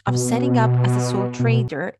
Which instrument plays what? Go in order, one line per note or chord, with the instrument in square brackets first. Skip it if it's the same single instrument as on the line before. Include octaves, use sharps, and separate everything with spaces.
[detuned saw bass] B2
B2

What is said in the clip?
of setting up as a sole trader